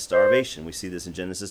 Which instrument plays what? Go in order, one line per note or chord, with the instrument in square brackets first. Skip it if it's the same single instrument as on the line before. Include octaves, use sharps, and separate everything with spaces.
[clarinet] C5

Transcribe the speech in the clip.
starvation. We see this in Genesis